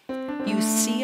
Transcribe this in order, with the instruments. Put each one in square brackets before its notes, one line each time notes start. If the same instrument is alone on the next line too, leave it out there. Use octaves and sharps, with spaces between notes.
[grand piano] C4
D4
C4
[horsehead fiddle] A3 [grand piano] D4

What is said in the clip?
You see